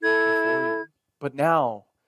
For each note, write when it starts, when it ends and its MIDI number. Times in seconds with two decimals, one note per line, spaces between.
0.02 0.80 64
0.02 0.80 69
0.02 0.80 92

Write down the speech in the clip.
before you. But now,